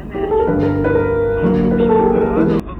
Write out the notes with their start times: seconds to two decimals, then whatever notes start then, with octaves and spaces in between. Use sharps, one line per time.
0.15 G4
0.23 G#4
0.31 A4
0.40 A#4
0.47 G2 D3 G3 B4
0.63 A#4
0.84 B4
0.95 A#4
1.42 D3 F#3 A#3
1.71 B4
1.80 A#4
1.89 A4
1.99 G4
2.06 G#4
2.15 B4
2.21 A#4
2.37 E3 G#3 B3 B4